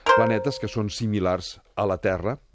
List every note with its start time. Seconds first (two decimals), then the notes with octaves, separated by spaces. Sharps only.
0.06 A#4 C5